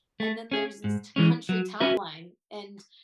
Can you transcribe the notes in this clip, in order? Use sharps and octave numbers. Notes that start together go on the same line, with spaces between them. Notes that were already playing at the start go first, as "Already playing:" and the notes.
A3
C#4 G#4
G#2
E3 G#3 C#4
F#3
C#4 F#4 B4 E5